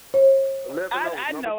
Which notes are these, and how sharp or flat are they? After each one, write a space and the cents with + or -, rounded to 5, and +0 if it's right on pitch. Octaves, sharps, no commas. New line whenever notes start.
C#5 -45